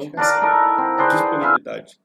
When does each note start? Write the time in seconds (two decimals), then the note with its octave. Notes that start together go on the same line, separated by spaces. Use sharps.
0.17 D4 F#4 A#4 D5
0.42 D#4 E4 A4 A#4
0.78 C4
0.98 D4 G#4 B4 C5
1.15 G#4
1.41 G#4 B4 E5 F5